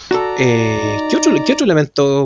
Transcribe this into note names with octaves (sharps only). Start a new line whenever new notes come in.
F#4 A4 D5 A#5
D#4